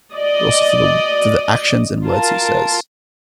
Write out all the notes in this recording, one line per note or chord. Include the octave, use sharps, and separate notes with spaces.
D5 D#5
F4 A#4 A5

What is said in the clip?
but also for the for the actions and words he says.